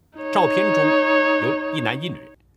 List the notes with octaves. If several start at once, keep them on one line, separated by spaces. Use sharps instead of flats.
D#4 C#5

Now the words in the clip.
照片中有一男一女，